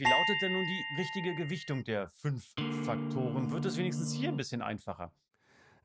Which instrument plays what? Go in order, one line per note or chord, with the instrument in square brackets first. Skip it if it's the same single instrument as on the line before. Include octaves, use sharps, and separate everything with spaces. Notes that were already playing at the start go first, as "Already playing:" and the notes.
[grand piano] A5 [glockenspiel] A#6 C7 F7
[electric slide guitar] D3 A#3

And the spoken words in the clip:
Wie lautet denn nun die richtige Gewichtung der fünf Faktoren? Wird es wenigstens hier ein bisschen einfacher?